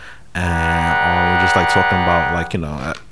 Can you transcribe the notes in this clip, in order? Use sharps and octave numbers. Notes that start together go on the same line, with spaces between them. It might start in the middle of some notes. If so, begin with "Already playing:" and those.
G#4 B4 D5 F#5 G5 A#5